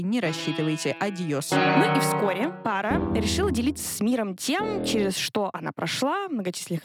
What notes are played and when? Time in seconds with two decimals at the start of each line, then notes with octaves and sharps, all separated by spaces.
0.25 E3
1.52 D3 D#3 F#3 C#4
2.91 E2 G2
4.60 E1